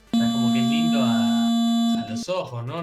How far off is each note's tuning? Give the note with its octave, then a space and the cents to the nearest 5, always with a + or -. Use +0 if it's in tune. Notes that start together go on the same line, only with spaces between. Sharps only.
A#3 -10